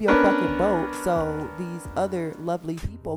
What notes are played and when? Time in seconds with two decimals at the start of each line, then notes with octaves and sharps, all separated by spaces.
0.08 B3 C#4 D4 A#4 B4